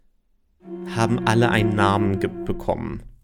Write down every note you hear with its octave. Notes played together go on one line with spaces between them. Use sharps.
F#3 F4